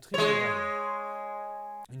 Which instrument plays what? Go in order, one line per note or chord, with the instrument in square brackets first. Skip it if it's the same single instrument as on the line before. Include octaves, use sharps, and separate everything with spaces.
[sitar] G#3 C#5